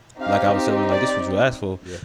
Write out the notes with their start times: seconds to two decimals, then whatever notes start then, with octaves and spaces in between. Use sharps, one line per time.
0.20 C4 D#4 G4 F5
0.91 D5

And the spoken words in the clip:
Like I was telling, like this is what you asked for. Yeah.